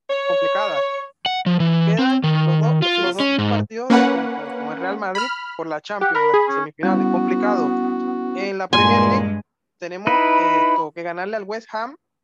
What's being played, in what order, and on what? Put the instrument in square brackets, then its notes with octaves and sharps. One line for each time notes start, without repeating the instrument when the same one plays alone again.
[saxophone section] C#5
[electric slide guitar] F#5
F3
E3
C4
D#3
F4
C#4
G#2
[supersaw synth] A#3 C#4 B4 F#5
B5 F6
[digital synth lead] G4 [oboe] F#5
[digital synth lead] A#4 [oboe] B5
[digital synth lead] G#4
[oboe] C#4
[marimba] G3 [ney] B3 [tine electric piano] C#4 E4 [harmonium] F#4
[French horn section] E2 A#2 [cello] G2 G#3 [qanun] G#5 [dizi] C6
[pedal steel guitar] D#4 E4 B4 [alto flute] B5